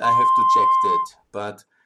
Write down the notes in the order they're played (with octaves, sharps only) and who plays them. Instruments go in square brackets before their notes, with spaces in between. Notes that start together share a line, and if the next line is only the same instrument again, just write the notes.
[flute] C6